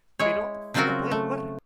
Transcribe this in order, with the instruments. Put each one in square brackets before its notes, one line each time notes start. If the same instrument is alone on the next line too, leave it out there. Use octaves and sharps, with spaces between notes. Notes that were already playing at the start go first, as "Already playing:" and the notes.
[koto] G#3 E4 C#5
C#3 F#3 C4 F4 F#4 A#4
A3